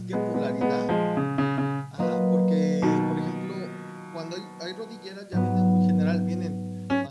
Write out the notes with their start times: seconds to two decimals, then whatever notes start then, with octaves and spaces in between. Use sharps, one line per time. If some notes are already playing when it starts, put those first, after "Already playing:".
Already playing: A#2 F#3
0.13 G#3 B3
0.34 G#3 B3
0.61 G#3 B3
0.89 F3 G#3
1.17 C#3
1.38 C#3
1.58 C#3
1.98 F#3 A#3 F4 B4 D#5
2.82 B2 D#3
5.32 G#2 F#3 B3
6.90 C#4